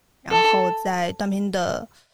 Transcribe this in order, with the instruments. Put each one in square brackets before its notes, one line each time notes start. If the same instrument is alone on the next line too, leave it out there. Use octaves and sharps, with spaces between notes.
[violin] A4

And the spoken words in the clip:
然后在断片的